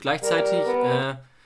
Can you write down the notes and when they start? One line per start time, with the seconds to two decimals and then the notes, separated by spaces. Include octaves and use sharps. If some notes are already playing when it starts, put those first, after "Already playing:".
0.22 G3 A#4
0.66 B3